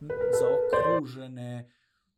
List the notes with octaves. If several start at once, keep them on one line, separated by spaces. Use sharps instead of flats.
B4
A#4
A4 B4
C5 D5